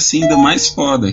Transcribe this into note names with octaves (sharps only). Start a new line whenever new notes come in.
E5
G#5
A#4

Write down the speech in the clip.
ser ainda mais foda,